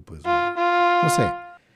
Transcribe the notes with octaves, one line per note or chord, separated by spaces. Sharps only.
F4
F4